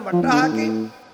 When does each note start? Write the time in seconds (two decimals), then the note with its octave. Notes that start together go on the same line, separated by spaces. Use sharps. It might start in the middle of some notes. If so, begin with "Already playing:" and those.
0.12 F3
0.22 E2
0.32 D3
0.42 D#3
0.52 A2